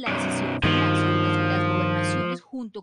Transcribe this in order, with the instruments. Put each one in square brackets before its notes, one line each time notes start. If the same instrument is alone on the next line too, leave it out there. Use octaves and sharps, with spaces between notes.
[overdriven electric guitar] B1 F#2
[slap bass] G2 D#3 [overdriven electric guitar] F3